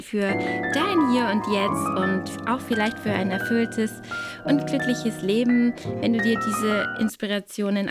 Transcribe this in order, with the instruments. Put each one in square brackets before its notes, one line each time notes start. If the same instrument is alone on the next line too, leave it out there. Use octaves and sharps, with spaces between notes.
[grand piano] A2 F#3 B3 D4 F4 C7
B6
A6
G#6
D#6
D6
B5
A#5
C6
B5
C6
D6
G2 E3 G#3 C#4 C#6
D6
D#6
E6
A6
G6
A#2 G3 B3 D#4
G6
F#6
F6
D#3 F#3 B3 D#4
A6
B6
A#2 G3 C4
A#6
E6
D#6
E6
F6
F#6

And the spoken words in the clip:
für dein Hier und Jetzt und auch vielleicht für ein erfülltes und glückliches Leben, wenn du dir diese Inspirationen